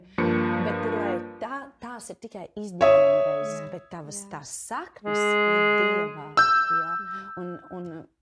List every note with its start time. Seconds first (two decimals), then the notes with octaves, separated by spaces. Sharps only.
0.18 G2 F3 A#3 C#7
2.81 C#5 E5 D#6
5.04 G#3
6.37 E6 G6